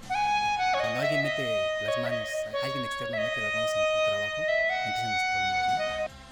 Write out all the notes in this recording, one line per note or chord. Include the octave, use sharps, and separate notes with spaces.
F#5
G#5
F#5
C#5
D#5
E5
D#5
C#5
E5
D#5
C#5
E5
D#5
E5
F#5
D#5